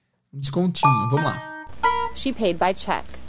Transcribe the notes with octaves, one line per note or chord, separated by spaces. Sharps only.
A5 D6
D#4
A#4 B5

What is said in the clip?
Um descontinho. Vamos lá. She paid by check.